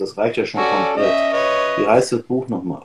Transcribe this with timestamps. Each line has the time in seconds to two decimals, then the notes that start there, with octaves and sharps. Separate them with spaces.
0.56 C#4 F#4 A4 D5
0.96 C#4 D#5 E5
1.33 B4 C#5 D#5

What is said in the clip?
Das reicht ja schon komplett. Wie heißt das Buch nochmal?